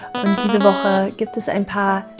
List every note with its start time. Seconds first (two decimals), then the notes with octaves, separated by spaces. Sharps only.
0.15 B3
0.26 E4
0.37 B3
0.49 A#3
0.60 C#4